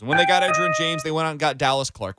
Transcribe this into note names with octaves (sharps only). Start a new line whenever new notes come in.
G5
D#5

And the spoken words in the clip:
And when they got Edgerrin James, they went out and got Dallas Clark.